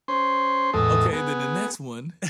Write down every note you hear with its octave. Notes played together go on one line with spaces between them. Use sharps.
C#4 C5 C6
E2 A2 G#3 A4 D#6
B3 G#4